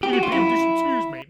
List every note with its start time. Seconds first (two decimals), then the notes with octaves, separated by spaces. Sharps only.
0.03 G4
0.13 F#4
0.23 F4
0.32 F#2 E4